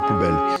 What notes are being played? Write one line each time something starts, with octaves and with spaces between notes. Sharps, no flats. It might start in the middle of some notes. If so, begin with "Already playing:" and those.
Already playing: C#4 G#4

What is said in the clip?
poubelle.